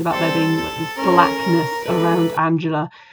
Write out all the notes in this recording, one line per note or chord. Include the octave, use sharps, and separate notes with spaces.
E3 G3 C4 A4
A4
E3 A3 C#4 A#4
G#3 C4 E4 A4 B4 D5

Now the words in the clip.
about there being like this blackness around Angela,